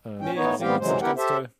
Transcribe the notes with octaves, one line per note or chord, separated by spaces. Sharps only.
A#2 C#4 G5
B3 D#4 C#5
G3 B3 C4 G4 F5 G5
C3 E3 F#3 G#3 C5
B3 E4 G4 A#4 F#5 G5
G4 A4 C5 E5